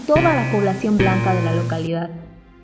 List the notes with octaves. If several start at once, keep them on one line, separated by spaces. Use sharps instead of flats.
C3
A#2